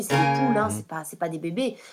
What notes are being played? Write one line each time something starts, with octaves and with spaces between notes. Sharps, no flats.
C#3 A#3 A#4 G#5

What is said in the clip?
C'est des poules, hein, Mhm. c'est pas, c'est pas des bébés.